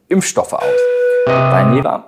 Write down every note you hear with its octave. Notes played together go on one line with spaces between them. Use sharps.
B4
C3 D#5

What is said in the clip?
Impfstoffe aus. Valneva